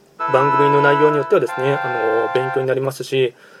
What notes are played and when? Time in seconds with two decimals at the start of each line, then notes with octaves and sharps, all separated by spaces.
0.19 E4 A4 B4 E6
1.48 C5 F5 G5 A5